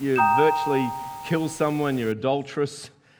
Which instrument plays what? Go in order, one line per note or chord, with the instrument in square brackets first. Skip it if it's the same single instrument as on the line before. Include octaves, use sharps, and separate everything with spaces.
[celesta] G5 A#5 D#6 G6 E7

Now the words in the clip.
You virtually kill someone, you're adulterous,